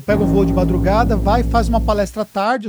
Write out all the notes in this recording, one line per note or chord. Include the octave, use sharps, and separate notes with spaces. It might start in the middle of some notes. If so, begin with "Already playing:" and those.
A#1 E3 C#4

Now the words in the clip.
pega um voo de madrugada, vai e faz uma palestra à tarde,